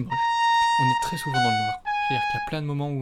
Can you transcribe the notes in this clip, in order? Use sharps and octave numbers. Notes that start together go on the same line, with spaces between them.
A#5
A#5
F#5
G#5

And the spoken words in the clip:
moche. On est très souvent dans le noir. C'est-à-dire qu'il y a plein de moments où